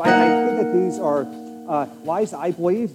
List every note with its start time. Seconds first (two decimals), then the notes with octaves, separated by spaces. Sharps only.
0.05 A#3 D#4 F#5